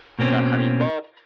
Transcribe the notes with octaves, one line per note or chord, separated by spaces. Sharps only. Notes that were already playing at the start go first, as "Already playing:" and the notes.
B2 A#3 C4 C#4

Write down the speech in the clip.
در همین باب